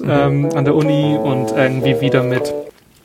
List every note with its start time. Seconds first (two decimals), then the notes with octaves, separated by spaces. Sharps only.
0.14 C#2
0.43 E3
0.64 F#2
0.84 C#4
1.02 A2
1.81 D#2
2.03 B2
2.39 D3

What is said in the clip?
Mhm. ähm, an der Uni und irgendwie wieder mit